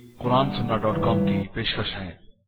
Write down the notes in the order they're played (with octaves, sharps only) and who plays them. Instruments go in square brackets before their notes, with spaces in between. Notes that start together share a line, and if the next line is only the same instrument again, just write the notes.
[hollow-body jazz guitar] D3 G3 D4
[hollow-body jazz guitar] C#2 D#3 [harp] G2 [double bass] E3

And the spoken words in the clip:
قرآن سننا ڈاٹ کام کی پیشکش ہے۔